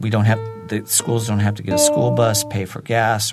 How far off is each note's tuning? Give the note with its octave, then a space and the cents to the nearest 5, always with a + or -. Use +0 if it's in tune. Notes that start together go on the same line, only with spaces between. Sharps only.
A4 +35
A#4 +15
D4 +20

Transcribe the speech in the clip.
We don't have the schools don't have to get a school bus, pay for gas,